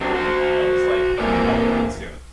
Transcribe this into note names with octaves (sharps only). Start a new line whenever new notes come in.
F#2 C3 F#3 C4 D4
F#4 C5
C3 E3 A#3 A4 D5